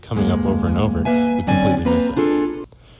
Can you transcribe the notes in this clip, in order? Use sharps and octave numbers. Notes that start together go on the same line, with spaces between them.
D2 G2 G#3 A#3
A#3 B4 E5 G#5
D3 F#3 C4 C#4 D5 G#5
A#3 C4 B4 C5 A#5
D4 F4 G#4 A4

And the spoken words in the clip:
coming up over and over we completely miss it